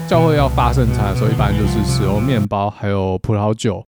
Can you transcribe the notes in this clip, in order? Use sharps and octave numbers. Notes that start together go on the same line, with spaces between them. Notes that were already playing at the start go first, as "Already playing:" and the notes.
Already playing: E3
B2
C2
C2
B2
B2
D3
C2 D3
E3
C2 F3
C3
C3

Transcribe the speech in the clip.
教会要发圣餐的时候，一般就是使用面包还有葡萄酒。